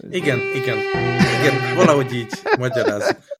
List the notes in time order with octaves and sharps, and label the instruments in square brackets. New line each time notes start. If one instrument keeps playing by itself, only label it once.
[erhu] G4
[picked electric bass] B2 F3